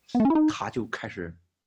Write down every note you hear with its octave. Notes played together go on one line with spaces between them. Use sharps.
B3
A3
C#4
E4
D#4